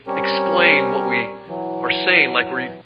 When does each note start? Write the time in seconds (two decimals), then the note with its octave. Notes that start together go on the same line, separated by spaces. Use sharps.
0.07 G3 C4 C#4 G4 A#4 C#5
1.48 E3 F#3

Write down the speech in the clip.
explain what we are saying, like we're